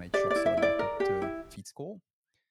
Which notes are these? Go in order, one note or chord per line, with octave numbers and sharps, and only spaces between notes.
G4 D5
D5
E4
E5
E4
D5
A#4
G4
E4